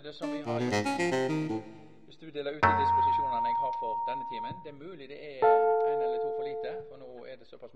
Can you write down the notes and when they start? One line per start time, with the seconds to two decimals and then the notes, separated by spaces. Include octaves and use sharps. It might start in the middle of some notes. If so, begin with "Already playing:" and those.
0.23 D4
0.46 A#2
0.59 B2
0.71 G#2
0.85 C#4
0.98 F3
1.11 C3
1.29 D#3
1.49 A2
2.63 F#2 F#3 A3 A#5
5.42 A4 F5